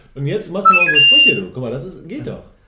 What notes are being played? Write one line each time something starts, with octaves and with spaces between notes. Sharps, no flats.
E6
E7
D#7
G#6
F7